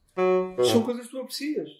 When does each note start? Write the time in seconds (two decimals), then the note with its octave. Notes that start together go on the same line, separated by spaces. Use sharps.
0.18 F#3
0.58 B2
0.68 A2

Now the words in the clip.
São coisas que tu aprecias.